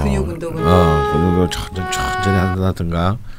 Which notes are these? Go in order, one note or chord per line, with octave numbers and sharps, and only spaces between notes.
G#4
F#4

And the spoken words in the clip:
근육 운동은 어, 그 정도 천천히 천천히 한다든가